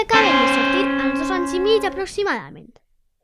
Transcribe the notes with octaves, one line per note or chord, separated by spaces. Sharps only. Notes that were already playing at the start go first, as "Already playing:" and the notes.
C#4 C5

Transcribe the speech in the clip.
acaben de sortir als dos anys i mig aproximadament.